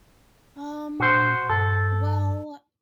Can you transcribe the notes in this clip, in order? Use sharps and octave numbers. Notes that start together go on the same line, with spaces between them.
A#2 F#4 C5
G2 A4